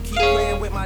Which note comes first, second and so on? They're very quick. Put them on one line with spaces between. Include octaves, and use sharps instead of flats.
F5 G#4 C#4